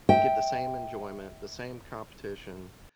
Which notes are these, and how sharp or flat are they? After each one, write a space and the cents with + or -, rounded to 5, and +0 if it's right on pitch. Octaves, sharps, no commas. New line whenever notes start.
E5 -30 G5 +0